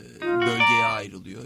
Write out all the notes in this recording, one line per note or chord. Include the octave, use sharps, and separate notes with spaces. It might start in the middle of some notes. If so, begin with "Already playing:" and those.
D#4 F4
F#4
D5 A#5